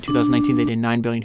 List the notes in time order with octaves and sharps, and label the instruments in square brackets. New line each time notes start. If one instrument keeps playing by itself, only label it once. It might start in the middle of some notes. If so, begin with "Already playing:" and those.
[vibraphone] D4